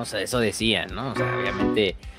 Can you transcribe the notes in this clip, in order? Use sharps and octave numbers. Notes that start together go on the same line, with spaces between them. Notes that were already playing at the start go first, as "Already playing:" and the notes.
B2 C5
B3 D4 F#4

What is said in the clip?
O sea, eso decía, ¿no? O sea, obviamente